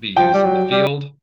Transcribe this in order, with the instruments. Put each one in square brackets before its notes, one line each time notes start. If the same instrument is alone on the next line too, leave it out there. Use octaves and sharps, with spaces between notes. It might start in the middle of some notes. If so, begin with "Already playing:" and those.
[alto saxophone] F3 [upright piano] G5
[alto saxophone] G3
F#3
G3